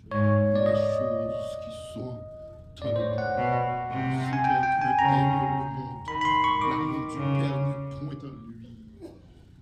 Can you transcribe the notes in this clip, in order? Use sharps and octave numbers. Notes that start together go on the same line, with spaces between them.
G#2 C#5
D5
D#5
A2 D5
C5
C#5
F#5
B2
C3
G#5
G5
G5
G#5
C#3 A#5
D#3 B5
B5
C6
C#6
D#3 D6
C#3